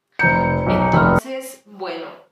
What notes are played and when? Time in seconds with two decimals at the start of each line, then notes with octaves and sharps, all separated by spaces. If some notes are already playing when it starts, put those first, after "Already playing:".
0.19 F1 C5 A#5 G6 C#7
0.66 B1
0.81 A#5 C#7
0.93 F1 D#6 F6